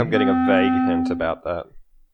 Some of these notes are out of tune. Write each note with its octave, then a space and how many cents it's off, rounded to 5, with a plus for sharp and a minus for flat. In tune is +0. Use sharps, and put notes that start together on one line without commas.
C4 -35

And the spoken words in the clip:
I'm getting a vague hint about that.